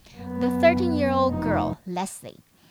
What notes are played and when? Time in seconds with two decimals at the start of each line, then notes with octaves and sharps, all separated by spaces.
0.14 F#2 B3
1.28 F1 D#4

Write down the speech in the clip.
The thirteen-year-old girl Leslie